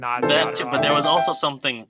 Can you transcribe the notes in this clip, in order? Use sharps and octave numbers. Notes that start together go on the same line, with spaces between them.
C3 E3 A3 D4 A4 C5
C3 E3 A3 D4 E5 G5
D5 F5
E5 G5
E5 G5